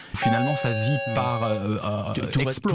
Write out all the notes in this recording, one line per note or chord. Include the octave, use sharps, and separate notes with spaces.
C#5 G5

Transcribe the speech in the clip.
Finalement, sa vie hmm. part euh, tout, va,